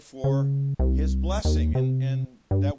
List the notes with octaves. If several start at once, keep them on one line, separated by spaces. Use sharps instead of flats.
C#3
C2
D#2
C3
G2